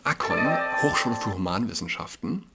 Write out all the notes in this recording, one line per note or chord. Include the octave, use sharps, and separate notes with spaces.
A4
D5
D#5
C4
D5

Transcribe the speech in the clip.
ACON, Hochschule für Humanwissenschaften.